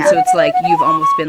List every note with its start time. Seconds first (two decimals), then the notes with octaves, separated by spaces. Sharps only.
0.05 D5
0.16 F#5
0.26 F#5
0.37 E5
0.53 F#5
0.63 F#5
0.69 G#5
0.78 B5
0.85 C#6
1.01 C#6